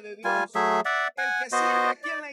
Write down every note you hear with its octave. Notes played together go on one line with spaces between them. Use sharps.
G3 F4 G#5
F#3 A3 G#4 E5
D5 E5 F#5
F#5 G#5
B3 F#4 C5 D#5
D5